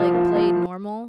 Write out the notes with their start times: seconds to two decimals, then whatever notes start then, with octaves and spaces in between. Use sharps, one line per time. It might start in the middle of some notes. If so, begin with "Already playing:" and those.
Already playing: C2 F3 C5
0.14 F3
0.35 F3